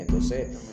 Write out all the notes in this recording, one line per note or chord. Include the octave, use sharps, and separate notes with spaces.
B3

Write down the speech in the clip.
Entonces,